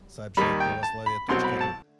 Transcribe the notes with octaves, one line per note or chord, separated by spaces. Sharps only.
D#2 D#3 G3 B5
G5
A5
B5
C2 B2 F#3 C4 C6
B5
A5